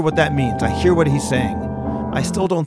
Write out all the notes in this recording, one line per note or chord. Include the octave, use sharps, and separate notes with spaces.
E1 G5
C3 G5
E1 G5
E1
D2 A5
E1 G5
C3
D2
F2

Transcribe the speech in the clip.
what that means. I hear what he's saying. I still don't